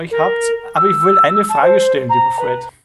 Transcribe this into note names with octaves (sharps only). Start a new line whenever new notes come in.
A#4
E6
A5
C5
A#5
B4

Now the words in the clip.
euch habt. Aber ich will eine Frage stellen, lieber Fred.